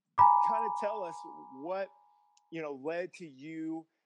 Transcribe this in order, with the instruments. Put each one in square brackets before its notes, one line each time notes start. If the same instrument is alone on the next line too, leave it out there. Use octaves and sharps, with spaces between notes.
[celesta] G#5 A#5 B5 D6